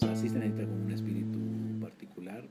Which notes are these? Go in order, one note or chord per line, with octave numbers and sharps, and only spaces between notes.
A2 A3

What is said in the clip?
O sea, sí se necesita como un espíritu particular.